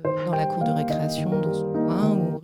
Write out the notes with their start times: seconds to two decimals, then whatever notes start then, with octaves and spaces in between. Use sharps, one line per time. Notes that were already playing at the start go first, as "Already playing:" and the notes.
0.04 D#3 C5
0.33 G3 G5
0.61 A#3 F5
0.89 D#3 D#5
1.17 D#3
1.32 A#4
1.46 G3
1.74 A#3 D#4
2.02 D#3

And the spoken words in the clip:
dans la cour de récréation, dans son coin, où